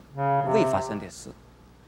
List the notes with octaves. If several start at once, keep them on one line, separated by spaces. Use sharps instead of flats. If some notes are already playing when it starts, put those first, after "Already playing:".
C#3
C3